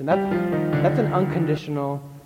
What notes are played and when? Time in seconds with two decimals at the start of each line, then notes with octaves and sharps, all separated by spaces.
0.11 G3 G4
0.25 G4
0.31 F3 F4
0.52 D#3 D#4
0.73 D3 D4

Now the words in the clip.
And that's, that's an unconditional,